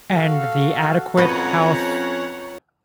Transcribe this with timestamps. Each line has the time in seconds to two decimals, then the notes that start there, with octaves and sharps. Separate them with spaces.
0.13 F#4 A4 F5
1.17 F2 B3 C#4 F#4 C#5 D#5 F#5 A#5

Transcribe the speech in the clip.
And the adequate health